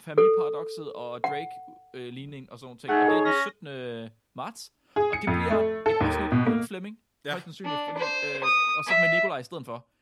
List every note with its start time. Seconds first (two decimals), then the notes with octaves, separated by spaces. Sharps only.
0.18 A4
1.24 F#5
2.89 A3 D#4 G#4 F#5
3.08 A4 C#5
3.25 C#4 A#6
4.96 G#4
5.13 C#7
5.27 F2
5.50 A3
5.86 A4
6.01 D#2
6.32 B2
6.47 A#3
7.65 D4
7.98 C5
8.44 D#6
8.87 E5